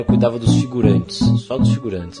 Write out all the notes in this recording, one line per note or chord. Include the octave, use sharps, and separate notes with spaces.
A#2 G#3 B3
A#2 F3 B3 D4
A#2 F3 B3 D4
A#2 G#3 B3
A#2 G#3 B3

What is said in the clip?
eu cuidava dos figurantes, só dos figurantes.